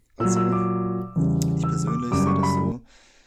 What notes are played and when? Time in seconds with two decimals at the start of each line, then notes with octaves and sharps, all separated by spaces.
0.20 A#2 F#3 E6
0.37 E6
0.52 D6
1.16 E2 C#3 G3
1.64 E6
1.87 D6
2.11 F#2 C#3 G3 D6
2.27 C#6
2.43 B5